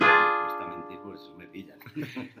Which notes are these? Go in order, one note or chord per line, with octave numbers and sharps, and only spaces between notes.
D4 F4 G#4